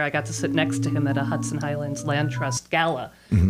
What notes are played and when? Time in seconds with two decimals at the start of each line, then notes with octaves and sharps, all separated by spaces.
0.14 A2
0.38 C#4
0.64 A#2
0.86 D4
1.10 A#3
1.27 C#6
1.62 D5
1.99 B2
2.20 F#6
2.36 B5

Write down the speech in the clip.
I got to sit next to him at a Hudson Highlands Land Trust gala Mm-hmm.